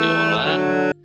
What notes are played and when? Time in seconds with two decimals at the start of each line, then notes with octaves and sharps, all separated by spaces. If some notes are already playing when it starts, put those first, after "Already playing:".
Already playing: E2 E3 A3
0.45 D3 F#3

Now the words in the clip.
diolah.